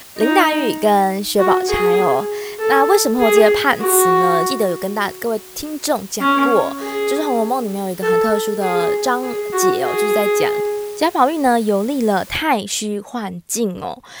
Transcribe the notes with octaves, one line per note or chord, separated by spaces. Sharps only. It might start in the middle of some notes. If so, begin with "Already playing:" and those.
D#4
F#4
G#4
A4
G#4
F#4
C#4
G#4
A4
G#4
G#4
F#4
G#4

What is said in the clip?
林黛玉跟薛宝钗哦。那为什么会有这些判词呢？记得有跟大各位听众讲过，就是《红楼梦》里面有一个很特殊的章节哦，就是在讲。贾宝玉呢游历了太虚幻境哦，